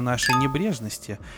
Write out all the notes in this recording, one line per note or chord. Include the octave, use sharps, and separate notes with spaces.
A5 D#6 G#6 A6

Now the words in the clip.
нашей небрежности